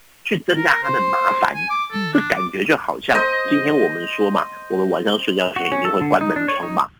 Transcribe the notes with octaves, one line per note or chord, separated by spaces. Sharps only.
A#4
C5
G#5
D6
A4
D4
D6
C5 D#5
F#4
C#4
A4
D3
D#4
D4
C#5
D#4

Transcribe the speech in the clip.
去增加他的麻烦。这感觉就好像今天我们说嘛，我们晚上睡觉前一定会关门窗吧？